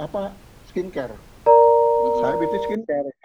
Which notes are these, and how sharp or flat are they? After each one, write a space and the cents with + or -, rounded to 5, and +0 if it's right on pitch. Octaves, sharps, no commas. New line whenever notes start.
A#4 +0 D5 +0 A#5 +0